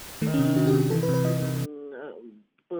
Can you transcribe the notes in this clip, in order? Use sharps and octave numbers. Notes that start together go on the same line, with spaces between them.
D#3 A3
C#4
C3
D4
D#3 F#4
G4
C3
G4
E3 A4
B4
C3
B4
E3 D#5
C3